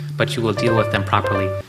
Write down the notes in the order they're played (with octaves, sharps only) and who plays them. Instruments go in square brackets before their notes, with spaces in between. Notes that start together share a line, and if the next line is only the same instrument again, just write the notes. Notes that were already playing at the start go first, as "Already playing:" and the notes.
Already playing: [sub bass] D3
[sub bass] C3 [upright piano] D5
[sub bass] A#2 [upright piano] C5
[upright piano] D5
[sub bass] G#2
G2
[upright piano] C5
D5